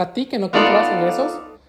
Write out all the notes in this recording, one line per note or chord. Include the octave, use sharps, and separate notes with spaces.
B3 D#4 F4 A4 D5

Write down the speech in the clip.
A ti que no compras ingresos,